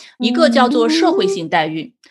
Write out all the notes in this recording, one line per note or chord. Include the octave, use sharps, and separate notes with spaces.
B3
A#3
D4
D#4
D#4
E4
G4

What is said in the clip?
一个叫做社会性代孕，